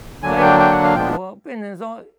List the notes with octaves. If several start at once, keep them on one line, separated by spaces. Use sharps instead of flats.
D3 F#3 A#3 D4 G#5
G5
G5
F#5
F5
A#2 F3 G#3 B3 D4 G5